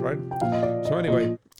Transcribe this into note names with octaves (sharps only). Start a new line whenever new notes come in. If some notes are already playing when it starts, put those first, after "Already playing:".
Already playing: C3 F3 G4
G5
A#2 F3 F5
D#5
D5
D#5
A#2 F3 D#5